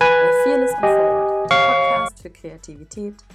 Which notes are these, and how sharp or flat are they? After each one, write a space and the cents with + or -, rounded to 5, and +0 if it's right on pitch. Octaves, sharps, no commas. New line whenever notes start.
B4 +0 G#5 -5
G4 +0 D#5 +0 G#5 +0
C#5 -35 F5 +0 C#6 +25